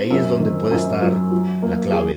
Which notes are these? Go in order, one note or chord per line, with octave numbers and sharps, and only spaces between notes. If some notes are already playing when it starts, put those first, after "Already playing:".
Already playing: C4
F#2
D#3
F#2
F#3
F#3
A#3
G#4